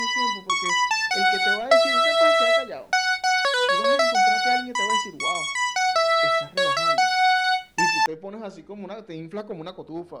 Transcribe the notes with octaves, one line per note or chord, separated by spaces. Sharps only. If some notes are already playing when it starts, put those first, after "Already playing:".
Already playing: B5
C#6
C#6
B5
A5
F#5
E5
F#5
F#5
C#5
B4
C#5
C#5
E5
F#5
B5
B5
C#6
C#6
B5
F#5
E5
C#5
E5
F#5
A5